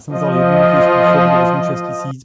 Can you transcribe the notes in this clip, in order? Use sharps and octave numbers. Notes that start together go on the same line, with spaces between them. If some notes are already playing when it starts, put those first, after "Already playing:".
F3 D#5